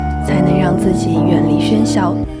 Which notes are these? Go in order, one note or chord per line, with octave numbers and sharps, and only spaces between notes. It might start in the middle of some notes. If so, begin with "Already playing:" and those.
Already playing: D2 F#5
D3 G3 B3
A2
E3 A3 D4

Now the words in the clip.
才能让自己远离喧嚣，